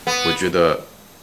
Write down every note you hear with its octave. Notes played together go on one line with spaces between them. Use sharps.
B3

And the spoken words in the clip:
我觉得